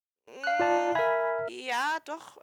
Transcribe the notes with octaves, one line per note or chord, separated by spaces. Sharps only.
F5 F#6
F4 D5 A5
A#4 E5 G#5 B5 G#6